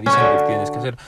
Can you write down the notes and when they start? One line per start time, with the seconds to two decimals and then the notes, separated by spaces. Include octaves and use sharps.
0.06 C#4
0.13 F#4
0.20 D3